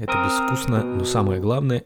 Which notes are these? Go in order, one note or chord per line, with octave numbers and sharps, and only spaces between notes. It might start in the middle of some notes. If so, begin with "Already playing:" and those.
C4 A#4 D#6
B2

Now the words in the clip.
это безвкусно, но самое главное,